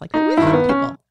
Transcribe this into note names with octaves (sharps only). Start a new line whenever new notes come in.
D#4
G2 D#3 E4
B3
C#4